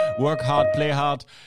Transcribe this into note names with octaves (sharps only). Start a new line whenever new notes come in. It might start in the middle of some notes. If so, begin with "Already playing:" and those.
Already playing: D#5
D#5